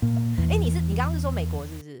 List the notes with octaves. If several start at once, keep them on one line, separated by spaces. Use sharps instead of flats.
A#2
E2